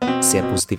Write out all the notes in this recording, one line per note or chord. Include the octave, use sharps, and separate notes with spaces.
B3
B2 C4
B2